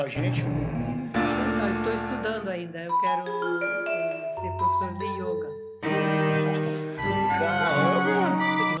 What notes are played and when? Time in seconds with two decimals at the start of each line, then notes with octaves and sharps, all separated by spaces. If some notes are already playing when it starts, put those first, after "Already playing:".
0.16 B2 D4
0.36 G2 B2 D3 E3
0.50 A#1 D#3 E3
0.75 A#2 A#3
1.14 D2 A#2 A3 D4 F5 A6
2.89 B5
3.07 G#5
3.26 G#4
3.42 F4
3.61 D5
3.86 E5
4.11 E5
4.37 F#2
4.59 B5
4.83 G3
5.01 A4
5.82 D#3 G3
6.98 G1 G3 A5 B5
7.30 F#5
7.67 C#3 F#3 C#4 C#6
8.04 D#4
8.40 B5 D6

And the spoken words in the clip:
a gente um, um, um sonho. Não, estou estudando ainda. Eu quero eh, ser professor de yoga. Que legal, Caramba, cara. mano! Eu tenho